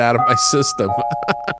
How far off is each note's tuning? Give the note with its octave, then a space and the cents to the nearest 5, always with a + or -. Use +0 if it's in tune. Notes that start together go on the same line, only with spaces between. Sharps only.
F#5 +20 D#6 +0
D5 +0 F5 +15 G#5 +0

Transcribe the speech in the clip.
out of my system?